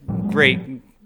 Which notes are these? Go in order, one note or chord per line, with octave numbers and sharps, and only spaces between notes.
A2 F3 G3
A2 F#3 G#3
A2 F3 G3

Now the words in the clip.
great,